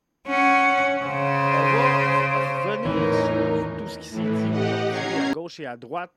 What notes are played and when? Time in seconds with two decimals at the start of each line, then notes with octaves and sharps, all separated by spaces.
0.28 C#4 F#5
1.04 C#3 C5
2.85 E2 A2 D#3 E3 D#4 A#4 C#5
4.10 A2 E3
4.50 G4 D#5 F#5
4.89 C#4 A#5 G#6 C7